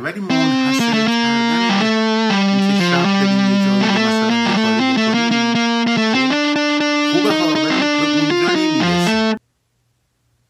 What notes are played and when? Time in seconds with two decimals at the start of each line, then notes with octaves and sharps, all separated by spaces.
0.30 C4
0.80 A#3
0.93 A3
1.07 A#3
1.69 G3
1.80 A3
2.30 G3
2.80 F3
3.05 G3
3.81 A3
3.88 G3
3.96 A3
4.30 A#3
4.46 G3
4.56 A3
4.80 C4
4.97 A3
5.14 A#3
5.31 A#3
5.55 A#3
5.87 A#3
5.97 A3
6.15 C4
6.30 D4
6.56 D4
6.80 D4
7.30 D#4
7.55 D#4
7.70 C4
7.81 D4
8.31 F4
8.49 F4
8.55 D#4
8.80 F3
9.06 A3